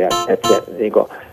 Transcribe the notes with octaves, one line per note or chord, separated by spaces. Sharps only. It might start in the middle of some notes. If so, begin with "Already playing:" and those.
F4 A4
F4 A4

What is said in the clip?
Ja, että se, niin kuin,